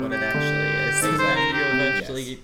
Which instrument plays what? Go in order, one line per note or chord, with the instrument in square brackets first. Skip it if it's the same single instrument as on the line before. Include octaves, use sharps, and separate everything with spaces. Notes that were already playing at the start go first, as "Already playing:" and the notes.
Already playing: [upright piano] C3
[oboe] G4
[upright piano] D3
[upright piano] D#3 [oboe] A4
[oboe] C5
A#4
G4
[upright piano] C3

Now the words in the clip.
what it actually is. And Exactly. then you eventually Yes.